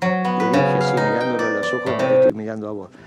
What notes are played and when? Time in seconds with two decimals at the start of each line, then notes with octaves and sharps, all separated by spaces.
0.02 F#3
0.25 B3
0.40 B4
0.53 C#3
0.81 F5
0.97 D#4
1.21 G5
1.39 D5
1.63 D5
1.86 A2
1.99 C3